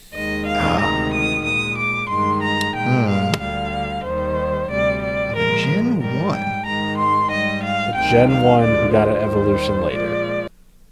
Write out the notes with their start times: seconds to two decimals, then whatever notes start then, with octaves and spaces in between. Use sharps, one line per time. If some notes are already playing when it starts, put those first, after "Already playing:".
0.14 D#2 D#3 G#3 D#5
0.47 F5
0.79 D2 C3 D#3 G#3 A#5
1.12 D#6
1.45 A#2 G#3 D#6
1.78 D6
2.10 G2 D#3 G#3 C6
2.42 A#5
2.75 A#2 G#3 G5
3.08 F5
3.40 D2 D3 G3 F5
4.05 D#2 D#3 G3 C5
4.70 D2 C3 G3 D5
5.03 D5
5.36 A#2 F3 G#3 A#4
6.01 G#2 G3 A#4
6.33 G5
6.66 G#2 D#3 G#3 A#5
6.99 C6
7.31 G#2 G3 D#5
7.64 F5
7.96 D2 C3 D#3 G3 G5
8.30 F5
8.61 D2 D3 F3 G#3 D5
8.94 C5
9.27 D#2 D#3 G3
9.92 A#2 F3 G#3 D5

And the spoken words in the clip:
Ah. Hmm. Of a Gen 1. A Gen 1 who got an evolution later.